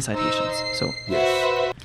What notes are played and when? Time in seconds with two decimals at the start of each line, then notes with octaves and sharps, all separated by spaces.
0.13 D#4 C5 E6
0.52 C7
1.11 F#4 B4 C5 E5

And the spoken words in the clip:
citations. So Yes.